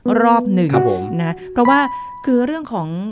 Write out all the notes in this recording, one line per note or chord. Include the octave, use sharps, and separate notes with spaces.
B3
F#4
B5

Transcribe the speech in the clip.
รอบหนึ่งครับผมนะเพราะว่าคือเรื่องของ